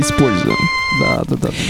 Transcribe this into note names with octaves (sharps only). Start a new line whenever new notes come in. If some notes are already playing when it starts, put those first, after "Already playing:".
D4
C6